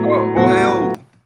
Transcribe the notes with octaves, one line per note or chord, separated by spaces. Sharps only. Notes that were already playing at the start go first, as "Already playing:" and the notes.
Already playing: A2 F#3 B3
A2 F#3 B3 F#4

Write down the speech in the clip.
Ó, morreu.